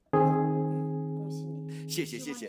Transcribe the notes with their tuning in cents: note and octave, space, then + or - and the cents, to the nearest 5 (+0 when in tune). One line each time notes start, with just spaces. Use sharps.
D#3 +0 C4 +25 G#4 +0